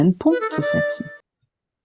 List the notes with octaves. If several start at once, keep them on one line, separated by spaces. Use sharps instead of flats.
B4
A4
D#4
D5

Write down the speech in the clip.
einen Punkt zu setzen.